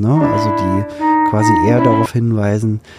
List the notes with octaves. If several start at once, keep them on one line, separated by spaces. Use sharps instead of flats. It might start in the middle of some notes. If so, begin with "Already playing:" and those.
D#4
D4 E4
D#4
D#4
D4
C#4 E4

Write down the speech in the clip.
Ne? Also die quasi eher darauf hinweisen,